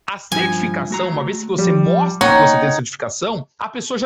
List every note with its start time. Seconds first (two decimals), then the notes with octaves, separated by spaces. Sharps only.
0.32 G2 F3 G#5
0.91 A3 F#4 A#5
1.58 F3 G3
2.21 A#3 D#4 C#5 D#5 F#5 G5